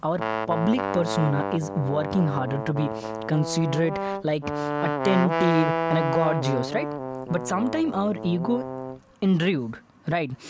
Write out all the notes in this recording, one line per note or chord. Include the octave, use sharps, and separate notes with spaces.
A2
A2
G2
A2
G2
G2
A2
A2
A2
E3
G3
D3
C3
E3
C3
D3
C3
B2
A2
G2
A2
C3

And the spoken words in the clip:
Our public persona is working harder to be considerate like attentive and a gorgeous right? But sometimes our ego intrude right.